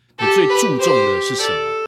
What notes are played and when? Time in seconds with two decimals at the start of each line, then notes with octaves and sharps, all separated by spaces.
0.19 G4 A4
0.49 B4
0.80 G4 C5
1.40 A4 D5